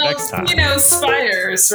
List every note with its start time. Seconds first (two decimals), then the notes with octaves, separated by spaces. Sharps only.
0.19 A4
0.37 F#3
0.58 F2
0.71 C#5
0.92 F4
1.08 A#4